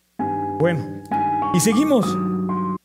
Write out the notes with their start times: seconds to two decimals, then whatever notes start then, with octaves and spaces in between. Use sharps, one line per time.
0.19 G2 D#3 G3 G#5
1.11 G2 D#3 G3 G#5
1.42 C#6
1.72 D6
2.03 G2 D#3 F#3 D#6
2.49 C6